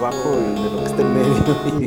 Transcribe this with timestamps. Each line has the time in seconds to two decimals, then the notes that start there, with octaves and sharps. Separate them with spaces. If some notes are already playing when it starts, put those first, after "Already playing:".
Already playing: F#4
0.12 C#4
0.33 C#2
0.57 A3
0.78 C#2
0.93 F4
1.01 C#2 F#4
1.18 G#4
1.24 A3
1.34 F#4
1.46 A3
1.51 G#3